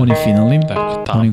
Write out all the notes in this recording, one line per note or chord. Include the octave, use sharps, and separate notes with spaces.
D#3
G#3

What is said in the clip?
onim finalnim. Tako, onim